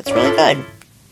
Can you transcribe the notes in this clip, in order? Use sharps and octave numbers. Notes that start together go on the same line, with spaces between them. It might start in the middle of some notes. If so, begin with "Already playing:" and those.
C#4 E4 F4 A4 D5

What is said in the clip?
It's really good.